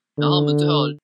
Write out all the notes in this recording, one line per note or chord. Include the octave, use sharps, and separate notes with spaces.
D3